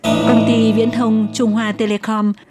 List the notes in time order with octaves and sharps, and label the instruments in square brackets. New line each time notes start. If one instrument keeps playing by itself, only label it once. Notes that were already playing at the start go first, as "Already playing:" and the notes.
[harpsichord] A2 E3 B3 D4 D#4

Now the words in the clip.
Công ty Viễn thông Trung Hoa Telecom